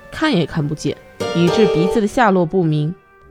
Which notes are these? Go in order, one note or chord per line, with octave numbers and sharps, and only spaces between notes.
A#4 D5 F5
G4 A4 A#4 D5 D#5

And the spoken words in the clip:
看也看不见，以致鼻子的下落不明。